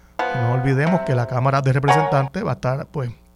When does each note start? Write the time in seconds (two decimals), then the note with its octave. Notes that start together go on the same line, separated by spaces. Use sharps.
0.19 F3 B3
0.87 C3
1.88 A#4 C#5 F#5 G#5